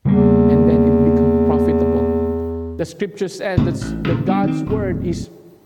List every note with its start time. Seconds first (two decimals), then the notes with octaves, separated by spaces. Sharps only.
0.05 E2 C#3 G3 A#3
3.57 G#2 C3
3.81 A1
4.06 A2 C#3 E3 F3
4.25 G3 B3 C4 D4
4.43 D#3 C4
4.66 D#1 F2